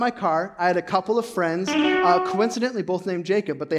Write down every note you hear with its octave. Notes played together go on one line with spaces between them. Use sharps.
D4
D#4
D4
F#4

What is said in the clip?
my car, I had a couple of friends, uh, coincidentally both named Jacob, but they